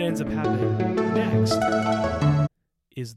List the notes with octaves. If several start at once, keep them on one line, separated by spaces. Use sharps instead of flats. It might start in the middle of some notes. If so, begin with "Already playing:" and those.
Already playing: D4
A2
A2
A2 F#4
A2
F#3
A3 A4
A3
A2
A2 E5
F#5
A2 E5
A3 F#5
E5
E2 C#5
D3 E5